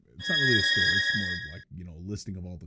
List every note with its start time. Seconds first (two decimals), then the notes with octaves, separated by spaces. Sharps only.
0.24 G#6 A#6